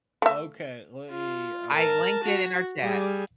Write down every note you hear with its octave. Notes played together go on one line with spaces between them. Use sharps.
A3 E5
F4
A#4 A5
F#4
G3 G#4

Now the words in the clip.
Okay, let me. Uh, I linked it in our chat.